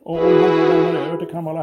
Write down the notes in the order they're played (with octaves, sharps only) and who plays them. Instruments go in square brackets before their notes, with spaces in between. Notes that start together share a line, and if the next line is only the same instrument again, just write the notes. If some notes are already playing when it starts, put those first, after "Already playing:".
[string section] E4 F#4 G#4 B4